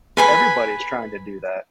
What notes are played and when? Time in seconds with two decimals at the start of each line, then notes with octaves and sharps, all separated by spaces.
0.17 B4 G#5 B5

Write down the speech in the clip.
everybody's trying to do that.